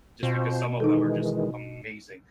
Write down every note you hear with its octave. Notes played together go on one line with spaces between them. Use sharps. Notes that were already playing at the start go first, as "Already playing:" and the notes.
B2 C4 F4 C5
D#3 E3 G#3 D#4 A4